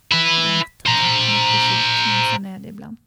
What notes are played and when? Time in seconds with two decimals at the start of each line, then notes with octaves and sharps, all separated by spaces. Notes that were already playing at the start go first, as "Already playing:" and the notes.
0.11 E4 B4
0.86 C5 A#5